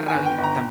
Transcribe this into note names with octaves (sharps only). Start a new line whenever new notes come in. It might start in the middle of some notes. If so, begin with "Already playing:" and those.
Already playing: D#3
G#5
G1
G5
G1
A#5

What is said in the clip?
rabia tan